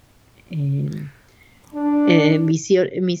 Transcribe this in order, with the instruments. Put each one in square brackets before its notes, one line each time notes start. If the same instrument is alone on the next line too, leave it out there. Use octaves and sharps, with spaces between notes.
[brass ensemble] D4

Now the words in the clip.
Eh, visión,